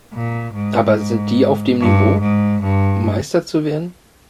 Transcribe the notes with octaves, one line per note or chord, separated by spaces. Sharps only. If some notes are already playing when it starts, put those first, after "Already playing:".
A#2
G#2
G2
G#2
G2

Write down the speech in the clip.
Aber sind die auf dem Niveau, Meister zu werden?